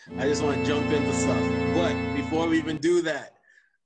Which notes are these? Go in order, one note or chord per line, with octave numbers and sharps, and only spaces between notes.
F2 A#2 A4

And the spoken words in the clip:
I just want to jump into stuff. But before we even do that,